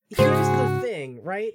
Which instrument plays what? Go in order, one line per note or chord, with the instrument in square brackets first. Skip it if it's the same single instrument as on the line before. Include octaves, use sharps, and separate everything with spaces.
[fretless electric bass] G#2 C#3 G#3 [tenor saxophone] F#4 [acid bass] G#4 [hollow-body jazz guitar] C5